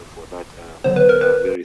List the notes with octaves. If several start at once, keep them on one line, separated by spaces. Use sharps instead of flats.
D3 F#3 B3 C5
B4
A#4
B4